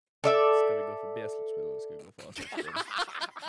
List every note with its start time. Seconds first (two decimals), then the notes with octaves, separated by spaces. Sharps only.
0.24 A4 D5 E5